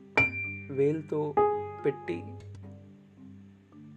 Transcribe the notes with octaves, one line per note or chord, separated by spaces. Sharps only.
D7
G#4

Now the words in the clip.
వేల్తో పెట్టి